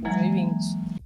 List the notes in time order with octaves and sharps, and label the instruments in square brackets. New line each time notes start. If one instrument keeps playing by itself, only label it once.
[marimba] E3 F#3 G#3 A#3